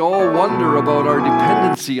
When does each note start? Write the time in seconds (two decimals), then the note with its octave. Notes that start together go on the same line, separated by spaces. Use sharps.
0.13 D5
0.19 A3 C#5
0.34 F#3 A5
0.49 B2 B5
0.64 E4 C#6
0.79 A3
0.86 B5
0.94 F#3
1.09 B2 D6
1.20 G#5
1.24 E4
1.31 G#5
1.39 A3 F#5
1.53 F#3